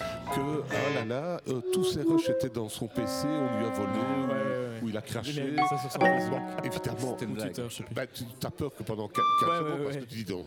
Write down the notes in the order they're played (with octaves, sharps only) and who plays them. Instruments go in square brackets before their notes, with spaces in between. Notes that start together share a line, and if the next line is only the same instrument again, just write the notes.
[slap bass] A#1 D#2 G#2 [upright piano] E5
[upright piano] G#4 F5 B5
[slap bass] C3 E3 A3
[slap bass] A2 G3 [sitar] D3 G#3 [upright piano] A6
[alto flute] F#4
E4
C5
[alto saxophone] C4 [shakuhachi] D5
[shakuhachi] C#5
[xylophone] F#5 C#6
[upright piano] F#3 D#4 C#5 [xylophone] G5 A#6
[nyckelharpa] D6